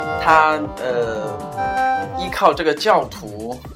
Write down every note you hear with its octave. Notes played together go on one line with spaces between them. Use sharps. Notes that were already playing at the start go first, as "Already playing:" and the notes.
Already playing: D#3 F5
G#2
G#2
G#2
G3
D3
G3
D3
G3
C4 G5
C4
G2
C4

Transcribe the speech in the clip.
他呃依靠这个教徒，